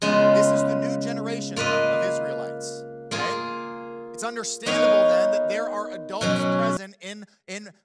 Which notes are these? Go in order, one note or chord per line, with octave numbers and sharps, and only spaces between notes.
C#3 G#3 B3 F4
A#3 F4 B4 D#5
A#3 F4 G#4
B3 D#4 A#4 C#5 F5
B2 F#3 C#4